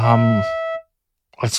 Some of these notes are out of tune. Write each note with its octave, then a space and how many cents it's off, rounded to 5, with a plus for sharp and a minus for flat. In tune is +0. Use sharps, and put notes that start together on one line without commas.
E5 -15